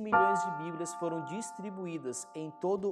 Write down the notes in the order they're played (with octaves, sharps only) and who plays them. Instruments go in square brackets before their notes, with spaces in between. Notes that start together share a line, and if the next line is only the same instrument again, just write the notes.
[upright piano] F5 A5 D6 F6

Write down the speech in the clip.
milhões de Bíblias foram distribuídas em todo